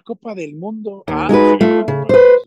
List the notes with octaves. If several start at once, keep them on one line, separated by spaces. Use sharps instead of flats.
D#2
G#3 D#4 F#4 B4
A3 F4
C#3
B4 C5